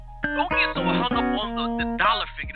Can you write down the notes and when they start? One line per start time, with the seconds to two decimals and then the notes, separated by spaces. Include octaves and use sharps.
0.24 D4 G6
0.51 D#4 B4 C#5
0.75 F3 F#3 C4 D#4 A#4
1.11 B3 C#4 F#4
1.43 A#3
2.05 D#5 F#5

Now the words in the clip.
don't get so hung up on the, the dollar figure.